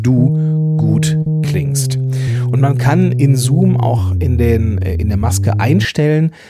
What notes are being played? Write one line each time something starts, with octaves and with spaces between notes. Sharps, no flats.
D#3
D#3
D3
C#3
C3
A#2
B2
C3
B2
A#2
F#2
F2
E2
F2
F#2
E2
F2
F2
F#2
G2
G#2
A2